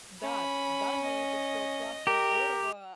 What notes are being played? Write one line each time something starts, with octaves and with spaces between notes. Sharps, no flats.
C#4 B5
D#5
G4 A#4